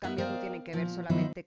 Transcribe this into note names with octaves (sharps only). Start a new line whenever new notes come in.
B3 D#4 A#4 E5 F#5
A#4 C5 D5 D#5 F5 G5
A#2 F3
D#3 F3 F#3 B3 D#4 E4